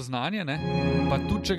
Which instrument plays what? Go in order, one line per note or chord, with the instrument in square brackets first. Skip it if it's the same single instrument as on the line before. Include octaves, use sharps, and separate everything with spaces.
[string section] E2 C#3 F3 G#5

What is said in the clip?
znanje. Ne? Pa tudi, če